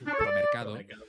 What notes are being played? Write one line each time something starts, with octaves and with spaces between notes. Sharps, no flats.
D4
C#5
A4
D5